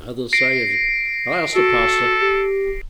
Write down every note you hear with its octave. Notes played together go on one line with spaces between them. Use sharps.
A#6 C7 D7
F#4 A4
G4